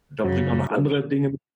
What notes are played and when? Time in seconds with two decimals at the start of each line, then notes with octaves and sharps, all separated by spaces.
0.24 F#2 C#3 F#3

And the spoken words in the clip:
Der Job bringt auch noch andere Dinge mit